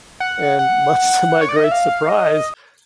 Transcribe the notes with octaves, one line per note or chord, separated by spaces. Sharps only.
F#5
F#5
C#5
D5
D#5
E5
F5
D#5